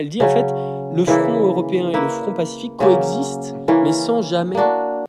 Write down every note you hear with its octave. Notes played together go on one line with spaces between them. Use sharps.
C#3 F#3 C#4
C#3 E3 A#3 E4
A#3 E4 B4
C#3 F#3 A#3 C#4
E3 A#3 C#4
A#3 D4 F#4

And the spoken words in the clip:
Elle dit en fait, le front européen et le front pacifique coexistent, mais sans jamais